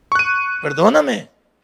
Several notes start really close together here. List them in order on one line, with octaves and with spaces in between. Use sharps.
C#6 F#6 D#7